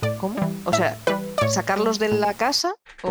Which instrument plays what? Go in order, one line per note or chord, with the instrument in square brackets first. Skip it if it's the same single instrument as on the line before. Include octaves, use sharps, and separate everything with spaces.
[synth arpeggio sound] A2 D5
E3 G3
A2 E5
E3 G3 B4
D5
A2 C#5
G3
A2